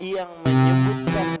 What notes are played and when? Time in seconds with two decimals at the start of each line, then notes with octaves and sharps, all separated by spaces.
0.46 C3
1.07 E3